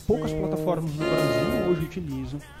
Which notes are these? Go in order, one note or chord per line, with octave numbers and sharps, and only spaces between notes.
D#3
D2 C#4 F4 D#5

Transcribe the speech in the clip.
Poucas plataformas no Brasil hoje utilizam.